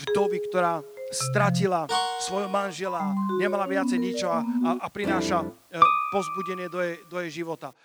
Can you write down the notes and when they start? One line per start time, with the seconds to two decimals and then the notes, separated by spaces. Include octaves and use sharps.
0.07 G#4
0.97 C5
1.21 C3
1.40 F3
1.89 A#4 F#5 C6 C#6
2.85 B5
3.00 G3
3.17 C6
3.29 F#4
3.47 C#5
3.66 C#4
3.81 B3
3.98 A#4
4.14 D5
4.32 A#3
4.44 B3
4.61 F#4
5.04 F2 G3 D4 E4
5.82 D6 D#6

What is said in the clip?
vdovy, ktorá stratila svojho manžela, nemala viacej ničo a, a, a prináša pozbudenie do jej, do jej života.